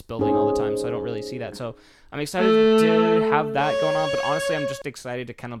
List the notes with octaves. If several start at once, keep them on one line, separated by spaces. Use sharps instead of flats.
C#4 D#4 G#4 C5
A3
C#5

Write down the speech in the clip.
building all the time, so I don't really see that. So I'm excited to have that going on, but honestly, I'm just excited to kind of